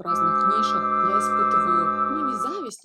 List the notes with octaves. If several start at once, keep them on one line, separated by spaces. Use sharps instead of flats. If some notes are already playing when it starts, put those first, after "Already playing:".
G2 G#3 F#4 C5 D6 E6